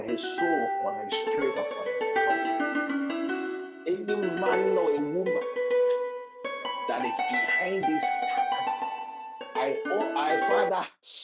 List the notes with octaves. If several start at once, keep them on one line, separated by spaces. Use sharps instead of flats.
E4
F#4
G4
A4
A4
C#5
D5
C#5
B4
A4
G4
E4
E4
D4
D4
C#4
E4
F#4
F#4
E4
F#4
B4
A4
B4
C#5
B4
B4
C#5
B5
G5
A5
F#5
E5
E5
G5
F#5
F#5
G5
B5
A5
A5
C#5
A4
D4
E4
G4
C#5
B4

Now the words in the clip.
her soul, upon her spirit, upon her body. Any man or a woman that is behind this attack, I, oh, I, Father,